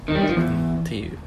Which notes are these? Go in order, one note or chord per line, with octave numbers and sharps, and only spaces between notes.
D#3
G3
D#3
F3
E2